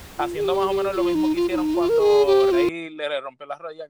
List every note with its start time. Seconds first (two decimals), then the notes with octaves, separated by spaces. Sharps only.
0.18 F4
0.36 G#4
0.44 G4
0.70 G4
0.91 G4
0.96 F4
1.15 D#4
1.36 F4
1.50 F4
1.55 D#4
1.74 F4
1.89 A#4
2.00 G#4
2.27 G4
2.52 F4